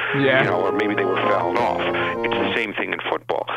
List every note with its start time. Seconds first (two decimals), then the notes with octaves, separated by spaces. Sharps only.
0.09 G#4
0.17 A#2
0.25 G4
0.40 G#2 G#4
0.64 G#2
0.88 A#2
1.09 A#2 C#5
1.22 C5
1.36 F2 A#4
1.59 F2 C5
1.83 A#2 C#5
1.99 C5
2.06 A#2
2.15 A#4
2.30 G2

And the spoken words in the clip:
Yeah. You know, or maybe they were fouled off. It's the same thing in football.